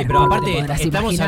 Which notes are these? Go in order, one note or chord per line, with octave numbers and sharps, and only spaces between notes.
F#4 B4 B5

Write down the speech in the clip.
Sí, pero aparte estamos imaginar.